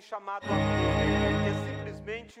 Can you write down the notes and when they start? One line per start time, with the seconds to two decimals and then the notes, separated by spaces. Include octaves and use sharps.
0.44 C#2 G#2 D#3 G#3 C#4 A#6